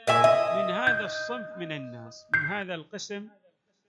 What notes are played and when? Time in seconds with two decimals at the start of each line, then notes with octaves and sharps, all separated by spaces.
0.07 A#2 E5 G#5
0.24 D#5 E5
0.87 G6
2.34 G6 C7